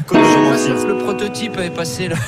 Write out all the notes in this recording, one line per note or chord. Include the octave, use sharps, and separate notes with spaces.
A3 B3 D#4 F#4 G#4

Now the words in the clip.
côte de Domancy. Je suis pas sûr que le prototype ait passé